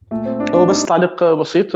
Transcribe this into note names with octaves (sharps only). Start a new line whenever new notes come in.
A#2 A3
C4
D4
D4
D#4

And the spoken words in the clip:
هو بس تعليق بسيط.